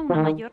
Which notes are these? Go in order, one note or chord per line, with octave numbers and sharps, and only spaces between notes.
F3
D#3